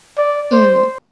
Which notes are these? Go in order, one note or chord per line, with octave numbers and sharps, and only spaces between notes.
D5
C5